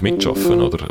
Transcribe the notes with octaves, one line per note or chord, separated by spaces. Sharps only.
F3
G2
C3
G2
F3